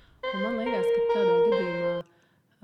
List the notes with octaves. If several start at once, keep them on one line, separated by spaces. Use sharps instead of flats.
C5
A#4
A#4
C5